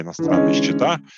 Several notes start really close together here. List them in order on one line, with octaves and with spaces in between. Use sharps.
E3 D3 D#4 C#4 G#3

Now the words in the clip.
иностранные счета,